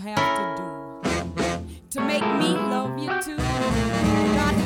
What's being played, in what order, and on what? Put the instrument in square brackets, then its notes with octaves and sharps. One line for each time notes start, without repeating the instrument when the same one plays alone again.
[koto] C#4 E4 A4 A#4
[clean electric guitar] G3 A3 C#5
G#3 E4 F4 G4 A4 A#4
F3 F#3 B3 D#4
G#3 E4
C3
F#4 G4 E5 G5
[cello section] A3 F4
D2 F#3 G3 D#4 G#4 D5